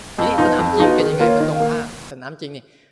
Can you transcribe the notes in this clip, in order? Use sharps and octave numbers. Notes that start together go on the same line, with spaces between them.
F2 D#5
F5
F3 B3 D#4
D#5
F2
G#4
F3 B3 D#4
F#4
D#3 G#4
B4
A#3 F4
C#5
D#3 D#5
F5
A#3